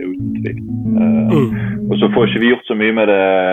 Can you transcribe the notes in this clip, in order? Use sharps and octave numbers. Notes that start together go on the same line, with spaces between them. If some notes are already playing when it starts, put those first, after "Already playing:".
Already playing: C#4
A2
A2
B3
A2 A3
A#2
A#2 G#3
G3
G#3
B2
B2 G3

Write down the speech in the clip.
er uten tvil. Eh, mm. Og så får ikke vi gjort så mye med det.